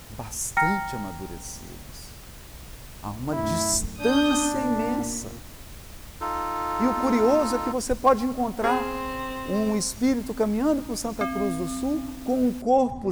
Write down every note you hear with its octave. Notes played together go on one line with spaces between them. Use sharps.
G5 A#5 F6 A#6 C#7
F#2 A2 E4
D4 D#6 G6
A#2
D#4 F4 A4
C4 G#4
C4